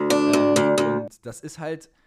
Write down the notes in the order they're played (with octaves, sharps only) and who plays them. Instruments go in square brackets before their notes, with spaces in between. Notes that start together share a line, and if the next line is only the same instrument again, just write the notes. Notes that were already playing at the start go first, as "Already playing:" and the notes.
Already playing: [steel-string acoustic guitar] D2
D4
D2
D2
D2